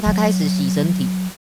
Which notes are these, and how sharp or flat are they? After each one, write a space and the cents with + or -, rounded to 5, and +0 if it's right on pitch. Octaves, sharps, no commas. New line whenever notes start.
F#3 +0